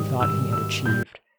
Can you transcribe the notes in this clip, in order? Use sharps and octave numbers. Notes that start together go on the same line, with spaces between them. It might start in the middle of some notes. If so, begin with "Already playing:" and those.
Already playing: G#2 D#3 G3 D#6
G#2 D#3 G3 E6
E6
A#2 G3 G6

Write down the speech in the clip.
thought he had achieved,